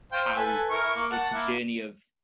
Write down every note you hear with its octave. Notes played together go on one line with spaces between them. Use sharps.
C5 F5 G5
A4 B4 G#5
E4 A#4 C#6
A#3
F#5 A5
A#3 E4